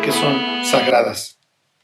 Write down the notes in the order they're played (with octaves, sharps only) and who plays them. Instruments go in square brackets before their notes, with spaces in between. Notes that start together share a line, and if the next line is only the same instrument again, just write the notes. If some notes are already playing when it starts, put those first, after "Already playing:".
Already playing: [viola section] A3 E4 G#4
[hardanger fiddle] B3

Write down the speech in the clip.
que son sagradas.